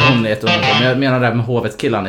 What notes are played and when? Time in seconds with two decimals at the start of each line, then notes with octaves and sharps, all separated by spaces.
0.01 D3
0.48 F3
0.64 C3
0.71 D3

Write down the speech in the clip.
hon är ett undantag. Men jag menar det här med HV-killarna.